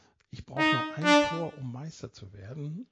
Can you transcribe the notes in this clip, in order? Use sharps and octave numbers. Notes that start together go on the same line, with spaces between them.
D#4
D4